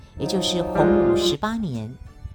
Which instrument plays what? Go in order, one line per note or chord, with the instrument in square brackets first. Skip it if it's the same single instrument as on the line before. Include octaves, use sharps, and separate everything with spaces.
[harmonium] F3 F#3 D#4
[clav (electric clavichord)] G3 G#3 [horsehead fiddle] F4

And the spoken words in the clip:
也就是洪武十八年。